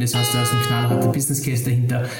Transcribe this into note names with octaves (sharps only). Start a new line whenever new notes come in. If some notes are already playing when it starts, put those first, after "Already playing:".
G#4
G3 C4 F4